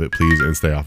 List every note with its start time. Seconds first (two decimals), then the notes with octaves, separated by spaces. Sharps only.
0.13 G#6
0.22 C#6
0.31 A#6
0.40 F6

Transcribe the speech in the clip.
it, please, and stay off